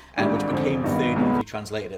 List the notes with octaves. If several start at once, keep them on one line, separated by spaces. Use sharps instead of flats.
G#1 G#2 G3 D4
F2 D3 F3
G#1 G2 D#3 B3 D#4
B1 B2 G#3 B3 F4